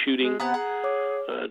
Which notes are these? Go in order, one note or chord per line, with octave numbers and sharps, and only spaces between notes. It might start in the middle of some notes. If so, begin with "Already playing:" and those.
G#3
C3 B3 F#5 G#5 A#5
G#4 F#5
C#5 D6